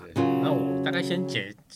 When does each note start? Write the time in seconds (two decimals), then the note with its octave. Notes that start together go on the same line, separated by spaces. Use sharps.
0.16 C#3 F#3 F4 A#4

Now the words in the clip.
是是是那我大概先解